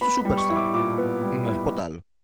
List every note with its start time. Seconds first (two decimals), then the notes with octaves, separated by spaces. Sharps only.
0.01 B3 B5
0.19 B5
0.25 G3
0.37 C#6
0.49 E4
0.56 D6
0.74 A#2 D6
0.98 B3
1.22 G3
1.46 E4